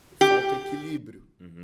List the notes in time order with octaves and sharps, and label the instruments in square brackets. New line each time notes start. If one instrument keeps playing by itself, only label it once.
[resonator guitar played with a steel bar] G4